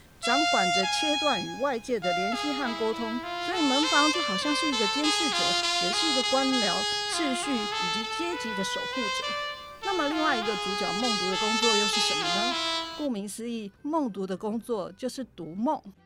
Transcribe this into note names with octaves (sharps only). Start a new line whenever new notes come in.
F5
G#5
F5
G#4
E4
E4
F4
A4
C5
D5
C5
A4
G#4
F4
F4
G#4
G#4
G#4
F4
G#4
A4
A4
B4
C5
D5
A4
F4
G#4
G#4
A4
A4
G#4
F4
E4